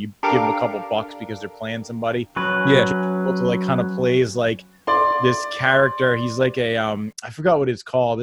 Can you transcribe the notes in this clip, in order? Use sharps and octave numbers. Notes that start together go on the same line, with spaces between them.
D4 G4 A4 A#4 F5 D6
F#3 C#4 B4
D5 C6